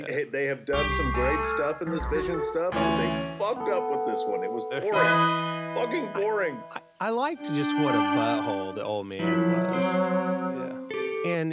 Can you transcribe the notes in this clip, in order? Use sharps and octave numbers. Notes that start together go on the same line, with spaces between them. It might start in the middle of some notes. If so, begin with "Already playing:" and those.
C2 G4 C#6 D6 G6
C#6 C7
A3 G#5 C#6 D#7
F6 G#6
F3
B1
F#4
A4
D2 E3 C#4
B3 A4
E3 B4 D#5
D4 G5
F3 F#3 E4
C4 C5
G4 A4